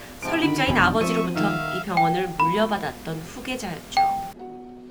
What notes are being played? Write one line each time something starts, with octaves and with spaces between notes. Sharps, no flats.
G#2 C3 F3 D7
D3 D#3 B5
F1 E2 B2
F3 C4 E5 C#6 D#7
D#3 E5 F5
G5
B5
G5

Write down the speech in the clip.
설립자인 아버지로부터 이 병원을 물려받았던 후계자였죠.